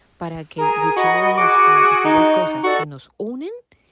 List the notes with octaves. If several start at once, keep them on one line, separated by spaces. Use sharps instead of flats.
G#4 A#4 A#5
F#4 D#5 F#5 B5
F#4 G#4 D6
D#4
F#4 A4 D5